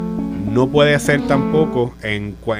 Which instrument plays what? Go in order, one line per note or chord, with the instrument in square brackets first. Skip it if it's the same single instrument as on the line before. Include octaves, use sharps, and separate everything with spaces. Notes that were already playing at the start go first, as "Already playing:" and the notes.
Already playing: [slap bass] F3 [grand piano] A3
[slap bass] C#4
C#4
A#3
C#4
[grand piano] B3
A#3
[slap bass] F3 [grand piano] A3
[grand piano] G3
[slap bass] A3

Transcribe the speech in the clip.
no puede ser tampoco en,